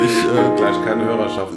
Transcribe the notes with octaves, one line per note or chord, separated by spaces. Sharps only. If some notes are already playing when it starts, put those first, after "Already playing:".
Already playing: A#3 F4
F4
A#2
D#4 G#4
F3 F4
A#2